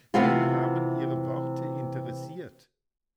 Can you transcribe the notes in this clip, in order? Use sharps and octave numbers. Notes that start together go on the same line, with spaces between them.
C3 E3 A3 B3 C4 F4